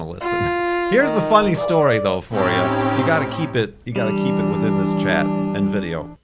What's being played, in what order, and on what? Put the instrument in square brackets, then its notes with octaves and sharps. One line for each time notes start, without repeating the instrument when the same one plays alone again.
[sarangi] F4
D#3
D5
[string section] A2 C4 C#4 D#4 E4 G4
[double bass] E3 D4 [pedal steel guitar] G3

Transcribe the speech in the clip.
to listen. Here's a funny story though for you. You got to keep it. You got to keep it within this chat and video